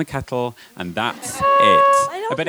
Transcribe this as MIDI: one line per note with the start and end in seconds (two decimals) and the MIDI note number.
1.42 2.04 73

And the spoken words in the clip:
the kettle, and that's it. But